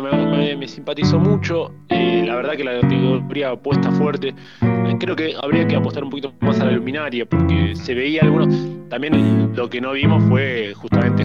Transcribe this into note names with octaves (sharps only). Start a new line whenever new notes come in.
E3 A3 D4
G2 D3 F#3
F3 A3 C#4 F4
C#3 F#3 A#3
C#3 F#3 A#3
A#2 F#3 A#3
A2 E3 G#3 B3
A#2 F#3 A3
F2 C#3 E3
D#3 G#3 C4 F4
A2 F#3 A3 C#4
A2 E3 G#3
G#2 D#3 G3 B3 D#4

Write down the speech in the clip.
me, simpatizó mucho, eh, la verdad que la categoría apuesta fuerte, creo que habría que apostar un poquito más a la luminaria porque se veía algunos, también lo que no vimos fue justamente,